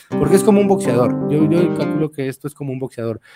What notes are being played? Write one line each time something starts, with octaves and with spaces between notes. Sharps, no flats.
C3 G3
G4
G3
G3
D3 C4
C4
G3
G#2
D#3 G3
D4
F3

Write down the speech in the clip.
porque es como un boxeador. Yo, yo calculo que esto es como un boxeador.